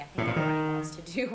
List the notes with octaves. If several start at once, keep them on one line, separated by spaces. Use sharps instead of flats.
A2
A#2
D#3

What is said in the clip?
I think everybody wants to do